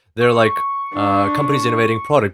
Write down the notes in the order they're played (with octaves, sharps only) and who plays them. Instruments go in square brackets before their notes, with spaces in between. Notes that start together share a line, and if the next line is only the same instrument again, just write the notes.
[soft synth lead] C#6
[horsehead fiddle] D4